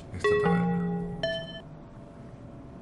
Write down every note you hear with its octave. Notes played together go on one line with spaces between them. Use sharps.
G#4
F3
E5